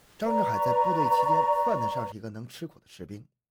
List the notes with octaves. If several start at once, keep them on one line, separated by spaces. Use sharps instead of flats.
B4 D5 A#5 C#6